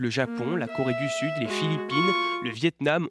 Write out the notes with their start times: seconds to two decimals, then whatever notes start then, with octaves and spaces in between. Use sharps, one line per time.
0.25 A#3
0.69 E5
1.45 G#3 F#4
1.91 F4 C#6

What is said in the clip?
le Japon, la Corée du Sud, les Philippines, le Vietnam,